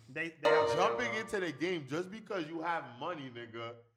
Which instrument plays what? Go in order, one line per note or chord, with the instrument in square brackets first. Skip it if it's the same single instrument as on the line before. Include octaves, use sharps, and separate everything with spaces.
[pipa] F4 A#4 D5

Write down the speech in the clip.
They they held it Jumping down, into the game just because you have money, nigga,